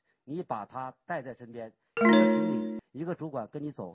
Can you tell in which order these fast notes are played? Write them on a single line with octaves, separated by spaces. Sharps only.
A#4 A3 F4 D#4 C#5